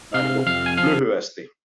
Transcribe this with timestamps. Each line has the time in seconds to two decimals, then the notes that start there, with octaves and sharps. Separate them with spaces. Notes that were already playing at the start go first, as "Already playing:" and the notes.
0.14 C3 F5
0.46 F2 F5
0.66 G#5
0.77 F3 F5